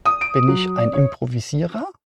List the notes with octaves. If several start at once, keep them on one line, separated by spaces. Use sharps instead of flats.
D#6
D7
F#3
D5
C#5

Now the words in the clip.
bin ich ein Improvisierer